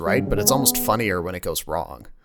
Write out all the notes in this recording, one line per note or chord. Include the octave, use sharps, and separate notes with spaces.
G3
G2
C#3
G#3
B3